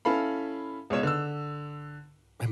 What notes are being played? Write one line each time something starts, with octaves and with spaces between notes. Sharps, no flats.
C#4 E4 A4 F5 B5
C#2 B2 C#5 E7
D3 E6